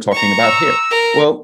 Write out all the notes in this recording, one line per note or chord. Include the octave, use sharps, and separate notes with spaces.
A#5 C#6
E6
A#4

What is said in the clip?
talking about here. Well,